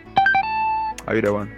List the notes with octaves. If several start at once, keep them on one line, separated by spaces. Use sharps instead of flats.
G5
G6
G5
A5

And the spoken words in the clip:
Are you the one?